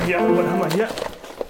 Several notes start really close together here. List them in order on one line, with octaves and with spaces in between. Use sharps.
F4 A3 B3 F3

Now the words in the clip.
hier? Was haben wir hier?